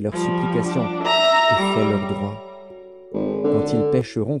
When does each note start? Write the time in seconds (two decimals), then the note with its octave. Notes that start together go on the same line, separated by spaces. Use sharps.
0.12 F3 G3
0.65 D4
1.03 E5 A#5
1.56 G3
3.13 G#1
3.44 D3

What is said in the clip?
leurs supplications, et fais leur droit. Quand ils pécheront